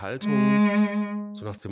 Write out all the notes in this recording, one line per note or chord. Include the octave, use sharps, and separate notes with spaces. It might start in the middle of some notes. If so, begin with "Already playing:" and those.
G#3